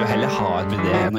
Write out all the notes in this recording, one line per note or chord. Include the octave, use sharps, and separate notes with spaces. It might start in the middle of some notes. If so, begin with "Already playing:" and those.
Already playing: G#3 A3
G3
E3
F3
F#3